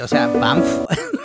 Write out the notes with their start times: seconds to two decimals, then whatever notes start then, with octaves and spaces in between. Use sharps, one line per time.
0.12 B3 D4
0.34 B3 D4
0.57 C#4 E4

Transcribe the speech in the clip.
O sea, Banff.